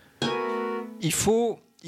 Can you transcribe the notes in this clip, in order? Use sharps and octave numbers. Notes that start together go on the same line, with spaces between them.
A3 B3 F#4 A#4 G#5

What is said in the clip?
il faut